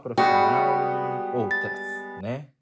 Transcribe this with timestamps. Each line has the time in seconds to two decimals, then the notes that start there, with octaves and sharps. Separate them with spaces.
0.18 G3 G#3 B3 F#4 G5
1.51 A6